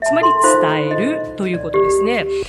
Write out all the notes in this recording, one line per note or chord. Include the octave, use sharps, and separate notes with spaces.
E5 A5
A4 C6
D#4 F4 A4 C5 F5
D#5
D5
G4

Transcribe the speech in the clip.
つまり伝えるということですね。